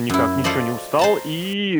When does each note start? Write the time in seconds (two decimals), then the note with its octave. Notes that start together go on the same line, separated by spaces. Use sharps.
0.10 F#2 E4
0.44 F4 A4 C5 D5 D#5
0.99 C5 A5 A#5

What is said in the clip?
никак ничего не устал. И